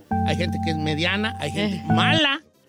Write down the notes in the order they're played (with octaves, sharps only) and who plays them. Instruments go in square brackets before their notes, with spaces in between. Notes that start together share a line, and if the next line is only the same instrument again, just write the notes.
[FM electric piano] F#2 F#3 A3 G5
A2 E3 A3 F#5